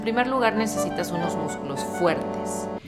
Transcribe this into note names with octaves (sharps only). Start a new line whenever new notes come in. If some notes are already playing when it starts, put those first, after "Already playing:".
Already playing: G2 D3 A3
A5
G2 D3 A3 E5
C5
D5
G5
F#5
A5
G2 F#3 A3 G5
F#5
A5
F#5
G2 F#3 A3 G5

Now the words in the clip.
primer lugar necesitas unos músculos fuertes.